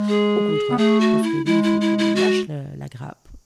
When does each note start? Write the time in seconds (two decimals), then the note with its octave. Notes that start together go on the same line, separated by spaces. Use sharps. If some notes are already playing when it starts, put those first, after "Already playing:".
Already playing: G#3
0.08 G#4
0.71 B3
0.78 A3 G#4
1.01 F#4
1.23 E4
1.46 G#3 E4
1.64 E4
1.81 E4
1.99 E4
2.15 F#4